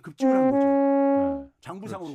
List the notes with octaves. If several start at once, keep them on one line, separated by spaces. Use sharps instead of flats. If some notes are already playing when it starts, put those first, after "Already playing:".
C4
C#4